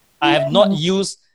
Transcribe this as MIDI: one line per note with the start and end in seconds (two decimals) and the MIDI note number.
0.23 0.36 64
0.37 0.47 76
0.51 0.59 58
0.63 0.73 55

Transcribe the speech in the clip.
I have not used